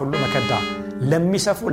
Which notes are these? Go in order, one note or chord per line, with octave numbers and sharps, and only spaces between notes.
G3 G#3 D4 G#4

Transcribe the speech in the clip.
ሁሉ መከዳ ለሚሰፉ